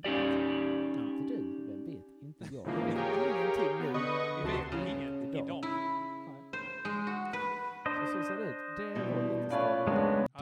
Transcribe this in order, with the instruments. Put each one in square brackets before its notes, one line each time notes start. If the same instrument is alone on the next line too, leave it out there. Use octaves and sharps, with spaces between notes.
[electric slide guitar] C#4 D#4 G4 D5
[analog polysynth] G#2 C#3 E3 F3 A#3
G4 G#4 A#4 C#5 F5 G5
B3
D3 B4 D#5 C#6 D#6
D2 C3 F#4 A5 C6
[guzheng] C#3
E4
C5
G#3
F#4
B4
[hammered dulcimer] D4 [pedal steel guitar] C5 D#5
[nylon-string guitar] B2 E3 G3
[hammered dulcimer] A3 C#4 B4 [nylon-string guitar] F4 D5 F5
[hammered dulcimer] C#3 C4 D4 [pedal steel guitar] G#3 B3 [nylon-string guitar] A#4